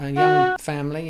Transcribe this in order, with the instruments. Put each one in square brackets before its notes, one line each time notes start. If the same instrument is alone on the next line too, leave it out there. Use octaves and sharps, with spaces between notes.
[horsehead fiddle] F#4